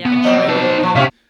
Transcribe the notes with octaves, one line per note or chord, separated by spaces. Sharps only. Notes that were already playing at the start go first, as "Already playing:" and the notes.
B3
F3 F#3 C4 D#5
D#4 B4 A5
C5
F3
C3 C4 C#4 G4 E5 F5